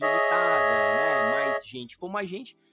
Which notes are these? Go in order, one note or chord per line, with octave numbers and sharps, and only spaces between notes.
G#4 C#5 D#5 E5